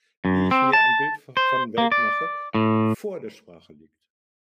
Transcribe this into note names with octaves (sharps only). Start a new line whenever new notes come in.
F#2
C4
A5
C5
A#3
D5
A2